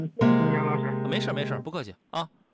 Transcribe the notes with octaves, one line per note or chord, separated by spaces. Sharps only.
C3 G#3 A#3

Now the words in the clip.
谢谢您，杨老师。没事没事，不客气啊。